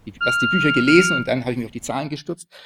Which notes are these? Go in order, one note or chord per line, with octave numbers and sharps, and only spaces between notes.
F6
F6